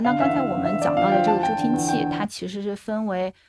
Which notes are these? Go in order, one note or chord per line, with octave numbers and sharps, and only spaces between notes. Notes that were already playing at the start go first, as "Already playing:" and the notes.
D3 F5
E2 E5
E2 F5
E2
E2 E5
D3 D5
F3 F5
F3 G5
E2 A5
F3 G5
D3
E2
D3 G5
D3